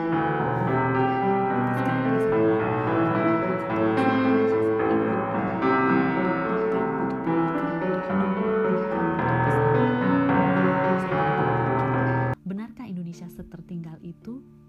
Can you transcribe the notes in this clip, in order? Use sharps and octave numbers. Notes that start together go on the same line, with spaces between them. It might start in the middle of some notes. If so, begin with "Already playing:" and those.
Already playing: E3
D2
E1
C3
G4
G3
B2
C4
A3
A2
B1
E3
E4
F#3
A2
C4
A3
A2
A1
F#3
C2
C3
C2
F#3
A3
C3
C2
E3
D4
F#3
G2
A3
F#3
E2
E1
D3
B3
F#2
G1
F#3
F#3
D2
E1
C3
E1